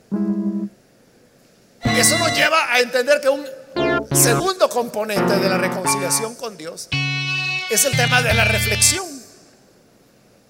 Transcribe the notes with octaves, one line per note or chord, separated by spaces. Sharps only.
G3 G#3 E4
D2 A2 D#3 A3 B3 F#4 F5 B6
D2 C#3 A3 F4
B1 C#3 F4
C3 F3 F#3 A#3
C#3 A5 C#6 D7
C#3 F#4
B2 D#3 C4
E2 A#2 G#3 D4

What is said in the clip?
Eso nos lleva a entender que un segundo componente de la reconciliación con Dios es el tema de la reflexión.